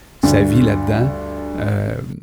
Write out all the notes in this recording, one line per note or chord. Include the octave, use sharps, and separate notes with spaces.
D2 G2